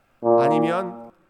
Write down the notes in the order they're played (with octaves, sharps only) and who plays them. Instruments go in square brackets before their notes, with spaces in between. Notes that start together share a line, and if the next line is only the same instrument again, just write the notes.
[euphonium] A#2